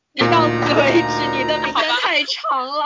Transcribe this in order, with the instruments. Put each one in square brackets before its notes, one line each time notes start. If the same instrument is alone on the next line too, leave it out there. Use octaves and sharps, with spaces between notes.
[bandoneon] D2 D#4 A#5 [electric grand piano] A#2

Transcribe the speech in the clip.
你到此为止，你的名单太长了。